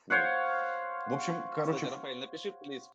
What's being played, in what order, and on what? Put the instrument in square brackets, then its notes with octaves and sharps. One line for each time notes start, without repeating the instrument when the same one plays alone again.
[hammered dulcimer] C5 C#5 F5 F#5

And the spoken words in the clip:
флоу. В общем, короче... Кстати, Рафаэль, напиши, плиз, в